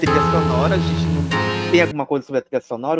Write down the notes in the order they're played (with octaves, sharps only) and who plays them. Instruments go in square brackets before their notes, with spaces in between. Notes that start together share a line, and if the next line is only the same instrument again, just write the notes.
[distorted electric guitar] F2 E3 [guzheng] C4 G#4 A4
[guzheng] G#2 C4 A#5 [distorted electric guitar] F4 C5